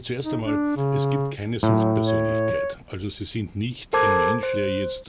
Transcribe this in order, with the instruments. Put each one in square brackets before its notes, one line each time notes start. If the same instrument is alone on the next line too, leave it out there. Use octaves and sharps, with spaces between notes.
[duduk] D#4
D4
C#3
[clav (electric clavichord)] A2 [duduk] F#3
[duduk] C#5
[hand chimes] A4 A#4 C5 A5 D6 G#6
C5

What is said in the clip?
zuerst einmal, es gibt keine Suchtpersönlichkeit. Also Sie sind nicht ein Mensch, der jetzt